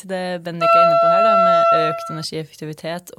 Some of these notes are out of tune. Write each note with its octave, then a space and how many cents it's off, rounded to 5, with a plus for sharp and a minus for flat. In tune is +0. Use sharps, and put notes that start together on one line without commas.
E5 +35